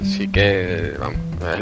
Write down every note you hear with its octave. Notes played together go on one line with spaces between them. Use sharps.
G3
G2
G1
F2
A#2
E3
E2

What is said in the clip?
sí que, vamos, eh,